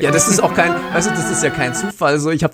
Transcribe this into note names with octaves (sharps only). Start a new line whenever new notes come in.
F#3 D4 D5
C4
E5
F#3 F4 F5
G#5
A3 G4 G5
F#4 F#5
E3
E3
A3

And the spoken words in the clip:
ja, das ist auch kein, weißt du, das ist ja kein Zufall, so ich habe